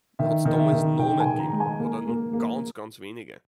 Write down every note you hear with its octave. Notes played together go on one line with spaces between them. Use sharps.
D#3 E5
D#3
E5
D#3
D#3 G5
G#5
D#3
A#5
G#3
G#5
A#3
A#3
A#3